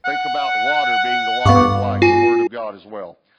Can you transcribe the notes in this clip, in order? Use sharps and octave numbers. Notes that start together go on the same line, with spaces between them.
F#5
G2 B3 F5 C#6 D6
F4 G#5